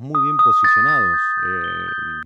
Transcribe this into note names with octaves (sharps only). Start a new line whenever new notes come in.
D#6
D#6
A6
A6
G6
G6
G7
G6